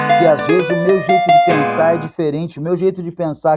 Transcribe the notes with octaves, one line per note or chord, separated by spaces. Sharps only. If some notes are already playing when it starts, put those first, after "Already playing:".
Already playing: D3 G#3 B3
F5
D5
G#4
B4
D5
D#5
F5
F5
A#2 G#3 B3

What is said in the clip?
que às vezes o meu jeito de pensar é diferente, o meu jeito de pensar